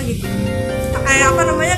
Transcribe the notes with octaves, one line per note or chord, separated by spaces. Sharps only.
C3 A#3 D4 F5 A#5
F5 A#5
D5 G5
A#4 D5
F3 C4 F4 G4 C5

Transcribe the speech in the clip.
gitu eh apa namanya